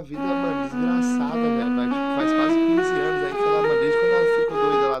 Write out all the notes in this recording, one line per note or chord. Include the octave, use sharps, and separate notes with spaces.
C#4
B3
A#3
B3
C#4
D#4
E4
F#4
G#4
A#4
G#4